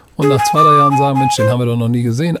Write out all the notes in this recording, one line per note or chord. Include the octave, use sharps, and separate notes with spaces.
G#4
G#5
D6
G#5
G#5
C5